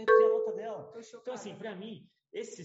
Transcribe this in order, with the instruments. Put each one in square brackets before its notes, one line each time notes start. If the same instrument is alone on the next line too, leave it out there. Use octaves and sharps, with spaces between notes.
[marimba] A4 B4 C#6 G6